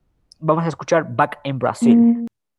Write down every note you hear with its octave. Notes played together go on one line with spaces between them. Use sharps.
A#3